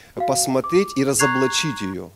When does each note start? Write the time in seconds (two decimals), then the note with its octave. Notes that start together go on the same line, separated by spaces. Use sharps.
0.17 F#4 F5
0.64 D6
1.19 A#5 C#6 F#6 G#6 C7 F7